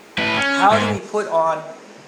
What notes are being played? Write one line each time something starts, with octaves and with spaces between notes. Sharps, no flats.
A2 B4
C#4
G#2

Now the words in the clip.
How do we put on